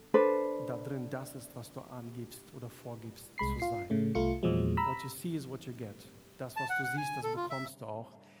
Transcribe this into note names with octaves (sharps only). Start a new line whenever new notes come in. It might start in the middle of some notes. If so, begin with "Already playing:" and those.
D4 A4 B4 C5
C2 G#3 B5 C7
F4 C7
A2 C#3 A3
C2 A3 F4 C#7
E2 A#2 F3 F#3 G#3
A#5 B5 E6
A5
F#5
F#5
G#5
A4
F4
E5